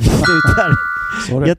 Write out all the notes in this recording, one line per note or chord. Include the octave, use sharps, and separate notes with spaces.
D6 F6 F#6 B6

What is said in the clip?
vi slutar. jag